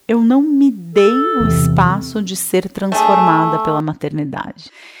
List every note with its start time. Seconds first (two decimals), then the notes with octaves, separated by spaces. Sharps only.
0.95 A4
1.40 E2 C3
2.92 A3 G#4